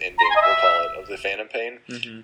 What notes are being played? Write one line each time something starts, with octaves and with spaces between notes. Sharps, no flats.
A#5
C6
G#5
D#5
E5